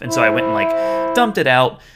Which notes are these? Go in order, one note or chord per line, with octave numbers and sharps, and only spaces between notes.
E4 C5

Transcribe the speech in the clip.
And so I went and like dumped it out.